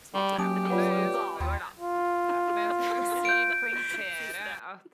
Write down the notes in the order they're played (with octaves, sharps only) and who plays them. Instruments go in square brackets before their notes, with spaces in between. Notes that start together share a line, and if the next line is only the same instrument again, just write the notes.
[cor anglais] G3 [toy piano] G4 G5
[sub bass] F#3 [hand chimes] A#3 G#5 [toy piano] C#4 A5 D#6 [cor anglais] G4
[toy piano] F4 F#5 [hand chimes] B4 C#5 D5
[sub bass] D#2 [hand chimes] G5 B5 C6
[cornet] F4
[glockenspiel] G6 D7